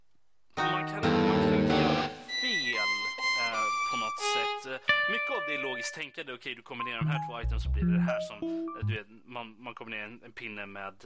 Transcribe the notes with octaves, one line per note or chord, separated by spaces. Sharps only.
D#3 D#4 F#4
E2 G2 A#3 C4 A4
D#2
D3 F#3 B3 G4
B6
C6
C6
D6
G#4
D5
C6
D#3
G#5
A#1
C2
F3
D#5
E4
D6
G#2